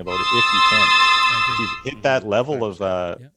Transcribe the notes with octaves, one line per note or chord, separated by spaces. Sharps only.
C6 D#6 E6 A6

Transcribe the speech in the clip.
about it if you can I agree. if you've hit Mhm. that level of uh Yeah.